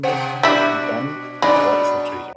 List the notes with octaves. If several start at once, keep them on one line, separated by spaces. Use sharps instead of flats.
C3 C5 F#5 G5
B2 G3 D4 E4 F#4 B6
B2 F#3 G#3 D4 B5